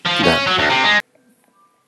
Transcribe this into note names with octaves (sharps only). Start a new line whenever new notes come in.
F3
C#4
F#3
D2
C3
G#3